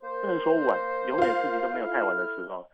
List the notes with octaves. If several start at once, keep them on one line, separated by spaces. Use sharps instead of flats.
A#3 A#4 C5
F4 F5
E4 A4 F6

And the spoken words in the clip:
不能说晚，永远事情都没有太晚的时候。